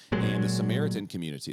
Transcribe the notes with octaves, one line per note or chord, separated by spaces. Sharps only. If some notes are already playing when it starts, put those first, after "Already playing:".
A#2 F#3 G#3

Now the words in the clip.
and the Samaritan community.